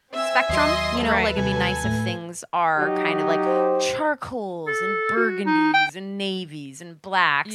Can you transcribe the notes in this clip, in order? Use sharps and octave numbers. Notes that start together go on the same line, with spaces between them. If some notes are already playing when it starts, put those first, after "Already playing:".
C4 E5 G#5 E6
D#2 F#3 D#5 C6 C7
A4 B4
C3 G3 G#5
A2 A3
F#3 D#4 G4
C5
A4
F#4
D#4
G5